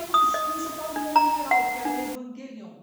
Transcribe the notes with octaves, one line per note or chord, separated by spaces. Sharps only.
D#6
D#5
D4
A#5
F#5
D4